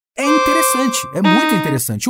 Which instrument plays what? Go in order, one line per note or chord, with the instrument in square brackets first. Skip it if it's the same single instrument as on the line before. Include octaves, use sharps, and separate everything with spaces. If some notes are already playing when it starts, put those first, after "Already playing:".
[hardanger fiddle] C5 D6
D#4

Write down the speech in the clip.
É interessante, é muito interessante.